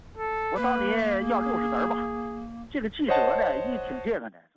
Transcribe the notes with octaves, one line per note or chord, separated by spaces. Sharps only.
A4
A#3 B4
G#4
C5 C#5 D#5 F#5 A5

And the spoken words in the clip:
我找你要六十子儿吧。”这个记者呢，一听这个呢，